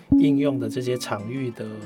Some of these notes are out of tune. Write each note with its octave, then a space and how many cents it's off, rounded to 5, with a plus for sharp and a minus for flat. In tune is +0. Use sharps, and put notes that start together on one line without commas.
C#4 +10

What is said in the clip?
应用的这些场域的